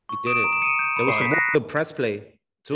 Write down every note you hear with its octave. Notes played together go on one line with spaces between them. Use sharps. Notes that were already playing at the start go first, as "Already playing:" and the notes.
C#6
D#6 D7 E7
A#5
E7
D#6 C#7 D#7
G6
B5 C#7
C7
B5
B6
F#6 A#6 C7